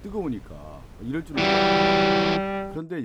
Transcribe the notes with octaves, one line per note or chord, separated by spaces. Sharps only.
E3 F#3 G3